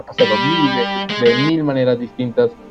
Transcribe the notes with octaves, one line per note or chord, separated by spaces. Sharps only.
G3
G#3
G#3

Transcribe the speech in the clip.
ha pasado mil veces, de mil maneras distintas,